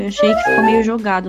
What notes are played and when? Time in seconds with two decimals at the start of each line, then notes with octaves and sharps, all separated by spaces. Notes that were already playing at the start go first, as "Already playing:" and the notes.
0.18 D5
0.27 E5
0.36 F5
0.45 C2 G#5
0.63 A5